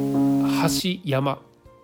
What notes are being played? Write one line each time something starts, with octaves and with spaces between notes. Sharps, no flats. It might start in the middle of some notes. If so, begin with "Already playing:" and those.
Already playing: C#3 G#3
C#3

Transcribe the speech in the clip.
橋山っ